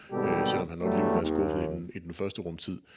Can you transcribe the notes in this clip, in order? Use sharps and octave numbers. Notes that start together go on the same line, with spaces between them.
G#1 B2 G3 G4 A4
E2 F#3 G3 A3
D#2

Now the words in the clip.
øh, selvom han nok lige vil være skuffet i den, i den første rumtid.